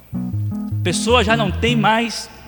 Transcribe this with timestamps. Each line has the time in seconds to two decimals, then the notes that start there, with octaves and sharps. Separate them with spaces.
0.13 B2 F#3 B3
0.32 G#2
0.51 G#3 B3
0.71 G#2
0.90 G#3 B3
1.09 E2
1.29 D3 A3 D4
1.48 E2
1.68 D3 A3 D4